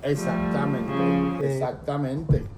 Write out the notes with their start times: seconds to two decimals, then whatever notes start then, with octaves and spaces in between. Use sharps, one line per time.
0.12 F3 G3 A3
0.86 C#3 F3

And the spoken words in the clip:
Exactamente, Eh, exactamente.